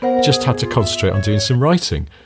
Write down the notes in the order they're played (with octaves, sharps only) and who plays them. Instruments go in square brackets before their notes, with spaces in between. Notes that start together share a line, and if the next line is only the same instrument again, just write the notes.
[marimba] B3 C5 F#5 [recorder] A#4
[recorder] G#4
F4
E5
C#5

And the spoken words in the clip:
Just had to concentrate on doing some writing.